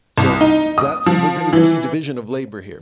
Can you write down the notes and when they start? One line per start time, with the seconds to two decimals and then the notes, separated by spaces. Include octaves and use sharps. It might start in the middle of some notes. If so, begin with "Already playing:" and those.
0.18 C2
0.41 D#4
0.78 D#6
1.06 F3
1.53 E3